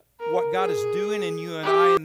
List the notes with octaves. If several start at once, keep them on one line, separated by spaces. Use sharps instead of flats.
A#4
G#4
G4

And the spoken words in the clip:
what God is doing in you and I in